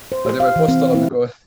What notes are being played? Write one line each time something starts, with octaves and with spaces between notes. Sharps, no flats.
C5
G4
F5
E3
C4
E4